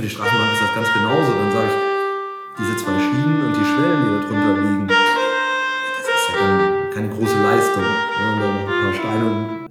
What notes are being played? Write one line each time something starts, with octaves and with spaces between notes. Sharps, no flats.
A#4
A#4
G4
F4
D4
D4
D4
A#4
C5
A#4
G4
G4
A#4
A#4
G4
F4
E4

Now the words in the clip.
die Straßenbahn ist das ganz genauso. Dann sage ich, diese zwei Schienen und die Schwellen, die da drunter liegen, ja, das ist ja dann keine große Leistung. Ja, und dann noch ein paar Steine und